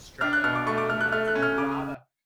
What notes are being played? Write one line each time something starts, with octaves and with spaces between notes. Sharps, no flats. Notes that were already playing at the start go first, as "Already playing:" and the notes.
D4 F6
F#6
B2 F6
D6
A3 C#6
D6
A3 F6
F#6
A3 F6
F#6
C#4
F6
C#3 D6